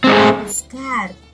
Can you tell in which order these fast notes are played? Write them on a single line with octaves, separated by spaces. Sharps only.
C4 G#3 D#4 G#4 A3